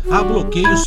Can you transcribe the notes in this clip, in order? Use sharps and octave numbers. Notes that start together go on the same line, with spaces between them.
F#4
G2 G4 D5
G#4
G#2 G3 E4 B5 G#6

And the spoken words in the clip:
há bloqueios